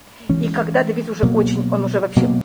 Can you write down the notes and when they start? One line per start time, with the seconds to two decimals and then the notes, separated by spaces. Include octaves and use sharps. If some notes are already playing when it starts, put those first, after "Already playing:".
0.29 E3 G#3 C#4
1.23 B2 F#3 A#3
2.16 B2 F#3 A#3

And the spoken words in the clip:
И когда Давид уже очень, он уже вообще